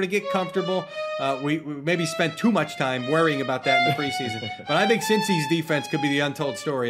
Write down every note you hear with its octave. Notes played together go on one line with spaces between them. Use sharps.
C#5
D5
D#5
E5
F5
D#5
F5
F#5
G5
A5
G#5
D5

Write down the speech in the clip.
to get comfortable. Uh, we, we maybe spent too much time worrying about that in the preseason, but I think Cincy's defense could be the untold story